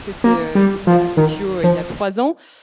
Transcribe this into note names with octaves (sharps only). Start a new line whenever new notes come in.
A#3
G3
F3
D#3
F3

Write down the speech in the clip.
Tu étais, euh, à Tokyo il y a trois ans.